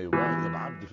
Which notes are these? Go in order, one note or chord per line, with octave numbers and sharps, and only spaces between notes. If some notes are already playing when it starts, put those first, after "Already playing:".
E3